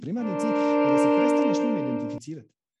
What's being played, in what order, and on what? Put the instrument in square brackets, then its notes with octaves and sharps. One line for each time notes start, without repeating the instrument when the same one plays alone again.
[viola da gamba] D4 A#4 C5